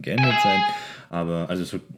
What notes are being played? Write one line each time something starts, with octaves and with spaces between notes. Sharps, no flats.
G#5
E5
G#4